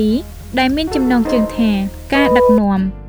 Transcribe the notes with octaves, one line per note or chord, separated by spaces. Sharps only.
F#4 A4
D#4 C5
B4 D#5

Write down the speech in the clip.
2ដែលមានចំណងជើងថា ការដឹកនាំ